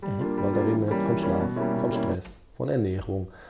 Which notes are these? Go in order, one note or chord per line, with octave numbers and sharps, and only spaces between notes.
G3
A#3 D4 F4
G3
A#3 D4 F4
E3
G3 A#3 C#4
E3
G3 A#3 C#4
B2
G3 A#3 C#4 E4
B2
G3 A#3 C#4 E4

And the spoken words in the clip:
Mhm. Weil da reden wir jetzt von Schlaf, von Stress, von Ernährung,